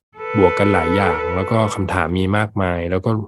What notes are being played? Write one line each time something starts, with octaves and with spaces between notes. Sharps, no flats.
A4 B4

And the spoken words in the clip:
บวกกันหลายอย่าง แล้วก็คำถามมีมากมาย แล้วก็